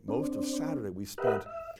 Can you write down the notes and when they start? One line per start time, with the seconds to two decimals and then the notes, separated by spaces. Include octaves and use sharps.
0.08 C4 D4
1.18 G4 A#4 B4 D#5 E5 F#5
1.46 E5